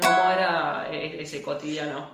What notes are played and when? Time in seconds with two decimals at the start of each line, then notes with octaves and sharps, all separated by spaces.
0.02 E4 C#5 F#5